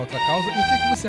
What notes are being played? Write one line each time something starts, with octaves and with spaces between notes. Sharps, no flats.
A#5
G5